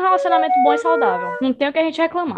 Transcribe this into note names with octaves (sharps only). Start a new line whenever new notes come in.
C#5
F#5
F#5
A#4
A#4
B4
D5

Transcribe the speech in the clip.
relacionamento bom e saudável. Não tem o que a gente reclamar.